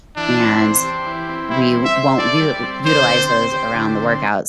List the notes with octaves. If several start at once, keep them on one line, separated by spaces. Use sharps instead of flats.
E3 D4
C4
C5
G4
E3
C4
G3 E4
C4
E5
C5
A4 D5
G3
C4
D3 C5
C4
C5
G4
D3
C4